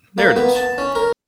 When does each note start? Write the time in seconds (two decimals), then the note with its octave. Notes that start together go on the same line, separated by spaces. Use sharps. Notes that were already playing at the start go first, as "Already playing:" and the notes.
0.18 A#3
0.36 B3
0.56 A5
0.78 C#4
0.95 A#4